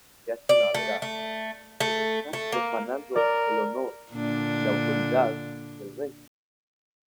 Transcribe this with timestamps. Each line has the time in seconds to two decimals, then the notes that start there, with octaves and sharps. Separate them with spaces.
0.49 D5
0.74 A3
1.02 A3
1.80 A3
2.33 A3
2.52 A#3
3.16 A#4 D5
4.12 A#2 D3 D4